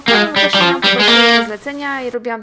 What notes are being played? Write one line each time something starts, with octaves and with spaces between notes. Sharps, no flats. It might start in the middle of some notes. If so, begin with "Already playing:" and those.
A#3
G#3
G3
G3
F3
G3
G#3
A#3